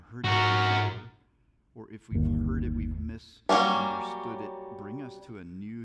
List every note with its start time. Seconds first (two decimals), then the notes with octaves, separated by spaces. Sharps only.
0.24 G#2 F#4 A#4
2.12 G1 D#2
3.49 F#3 G3 A3 A#3 C#4